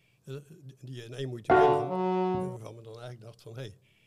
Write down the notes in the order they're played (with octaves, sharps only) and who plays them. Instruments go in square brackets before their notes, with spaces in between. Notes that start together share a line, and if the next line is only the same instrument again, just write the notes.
[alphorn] D3 [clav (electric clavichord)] F#4 F5
[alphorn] F#3